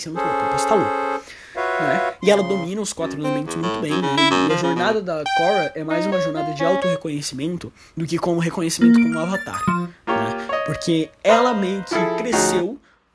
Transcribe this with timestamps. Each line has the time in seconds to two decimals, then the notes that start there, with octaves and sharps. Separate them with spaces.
0.16 C#4 G#4 A4 C5
1.56 F4 F#4 B4 C#5 E5 F5
2.22 C#3 C6
3.00 F#2
3.24 C4
3.46 E2
3.62 A2
3.90 F#2
4.02 C#3
4.17 E4
4.30 F#2
4.49 F3
4.63 C#3
4.76 B2
5.26 G5
5.91 D#4
6.12 C#5
6.37 F4
6.60 C#4
6.82 C#5
8.81 A#3
8.98 D7
9.12 F6
9.34 A6
9.54 D#6
9.68 F3
10.07 A#3 F4 G4 C#5
10.49 C#5 D#5
11.29 B4 C5 D#5 F5 A#5
11.91 F3 E4 G#4 A4
12.32 D2 F3 C#4 D#4 F#4 G#4